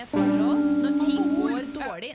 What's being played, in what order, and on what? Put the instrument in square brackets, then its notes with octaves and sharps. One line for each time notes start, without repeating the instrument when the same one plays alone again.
[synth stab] A#2 G3 [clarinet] C#4 [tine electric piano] D4